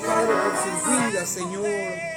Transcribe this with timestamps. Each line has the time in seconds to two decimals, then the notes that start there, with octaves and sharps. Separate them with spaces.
0.02 D#2 A2 G3 E4 A4 D#5
0.27 C#4 D4 F#4 G#4 B4 D#5
0.53 B3 C4 D#4 F#4
0.70 D#4 C6
0.84 C#4 D4 A#5 D#6
0.96 C#5 F5 B5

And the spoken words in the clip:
Padre, por sus vidas, Señor.